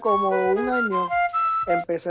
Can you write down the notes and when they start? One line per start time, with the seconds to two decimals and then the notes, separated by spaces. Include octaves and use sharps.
0.06 C#6
0.31 B4
0.56 G#4
0.72 F6
0.92 C6
1.10 F5
1.33 E6
1.69 F5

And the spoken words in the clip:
como un año empecé